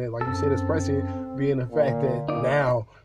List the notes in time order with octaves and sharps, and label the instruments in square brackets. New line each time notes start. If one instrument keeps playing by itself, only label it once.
[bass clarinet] F#2 [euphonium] C4 [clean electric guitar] A4
[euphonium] A#2 [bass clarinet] D3
[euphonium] A#2 [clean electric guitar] D#4 D5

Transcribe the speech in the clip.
And like you said, expressing it being the fact that now